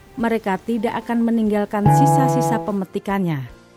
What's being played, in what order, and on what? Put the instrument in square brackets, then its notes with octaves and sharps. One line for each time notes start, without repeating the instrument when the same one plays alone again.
[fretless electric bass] D3 [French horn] E3 [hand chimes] G#5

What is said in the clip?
mereka tidak akan meninggalkan sisa-sisa pemetikannya.